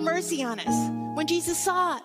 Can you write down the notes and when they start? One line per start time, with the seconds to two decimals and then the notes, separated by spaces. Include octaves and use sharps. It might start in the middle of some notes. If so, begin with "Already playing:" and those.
Already playing: F3 G#3 D#4
0.66 A#2 A#3 D#4 G#5